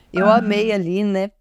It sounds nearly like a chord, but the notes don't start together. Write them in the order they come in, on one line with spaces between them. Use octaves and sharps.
F#3 A3 G#3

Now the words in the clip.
Eu amei ali, né?